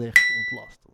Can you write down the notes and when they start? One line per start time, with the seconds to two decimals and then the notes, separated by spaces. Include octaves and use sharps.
0.16 B6